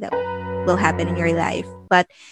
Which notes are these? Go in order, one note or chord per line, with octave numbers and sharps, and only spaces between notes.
F#2 B4 A#5 B5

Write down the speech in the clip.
that will happen in your life. But